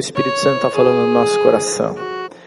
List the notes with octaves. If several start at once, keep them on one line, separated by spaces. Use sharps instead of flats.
C#5
G#4
F#4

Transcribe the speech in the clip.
Espírito Santo está falando no nosso coração.